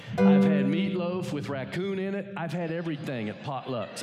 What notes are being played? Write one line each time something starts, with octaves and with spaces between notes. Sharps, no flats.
G3 B4 F5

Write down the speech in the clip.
I've had meatloaf with raccoon in it. I've had everything at potlucks.